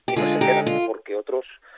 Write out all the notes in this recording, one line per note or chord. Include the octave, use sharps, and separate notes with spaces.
G4
D3 G#3 D4 F4
D#4 G4
F4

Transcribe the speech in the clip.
y no se quedan, porque otros,